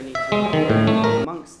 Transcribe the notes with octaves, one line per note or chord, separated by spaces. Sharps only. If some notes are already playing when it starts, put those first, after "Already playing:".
E5
G#3
D#3
A2
A3
A#4